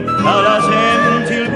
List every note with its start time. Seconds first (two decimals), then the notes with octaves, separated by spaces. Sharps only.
0.07 E6
0.23 C6
0.32 E6
0.35 D6
0.58 D6